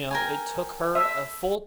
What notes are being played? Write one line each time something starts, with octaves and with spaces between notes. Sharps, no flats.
A#4 G5 G#5
E5